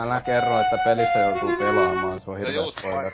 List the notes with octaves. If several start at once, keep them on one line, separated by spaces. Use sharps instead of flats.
F#5
F5
F#4
F4
F#4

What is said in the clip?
Älä kerro, että pelissä joutuu pelaamaan, se on se hirveä juut spoiler.